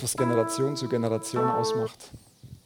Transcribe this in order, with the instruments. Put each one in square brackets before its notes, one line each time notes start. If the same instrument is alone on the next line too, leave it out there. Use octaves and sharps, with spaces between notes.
[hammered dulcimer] E4
A3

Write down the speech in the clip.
was Generation zu Generation ausmacht.